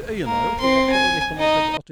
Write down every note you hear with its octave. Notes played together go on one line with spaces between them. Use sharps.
A#3 A#4
C4 C6
G#5
D#4 D#5